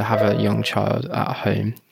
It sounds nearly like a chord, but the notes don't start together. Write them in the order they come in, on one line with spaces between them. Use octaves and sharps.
C5 E5 D#5 B4